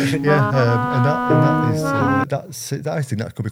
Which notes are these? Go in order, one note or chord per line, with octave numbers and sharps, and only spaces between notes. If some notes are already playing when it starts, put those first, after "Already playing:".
Already playing: C#3
G3
G#3
B3
A#3
B3
D#3
C#4
C#3 B3
C4